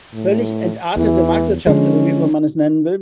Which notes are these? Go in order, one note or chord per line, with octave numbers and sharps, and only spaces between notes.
A2
E2 E3
D3 F3 G#3 C#4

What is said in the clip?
völlig entartete Marktwirtschaft oder wie immer man es nennen will.